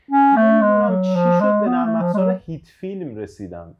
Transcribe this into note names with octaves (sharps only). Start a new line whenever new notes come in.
C#4
A3
G#3
F#3
F3
G#3
B3
A3
F3
G#3
F#3